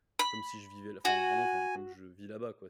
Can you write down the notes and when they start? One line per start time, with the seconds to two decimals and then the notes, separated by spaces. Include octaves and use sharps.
0.19 B5
1.05 F#4 G#5